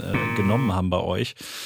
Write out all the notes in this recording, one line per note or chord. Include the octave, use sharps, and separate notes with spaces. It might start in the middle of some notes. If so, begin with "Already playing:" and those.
A#2